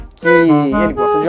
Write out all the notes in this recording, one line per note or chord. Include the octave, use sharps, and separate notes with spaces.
B4
D3
G#3
G#4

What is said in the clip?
que ele gosta de